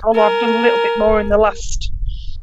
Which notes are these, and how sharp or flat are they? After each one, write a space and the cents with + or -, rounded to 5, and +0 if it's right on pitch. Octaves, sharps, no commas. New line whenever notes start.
A#4 +0 G#5 +30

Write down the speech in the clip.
although I've done a little bit more in the last